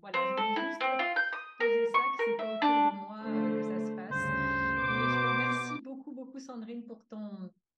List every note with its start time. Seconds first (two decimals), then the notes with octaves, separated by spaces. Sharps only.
0.14 C4
0.37 A4
0.56 E4
0.81 C4
0.99 F4
1.16 G6
1.33 D#6
1.60 A#4
1.94 C#6
2.19 A#4
2.39 E5
2.62 D4
3.23 D3 A3 C5
4.11 D2 G2 C#3 C5
4.78 B2 B3 D6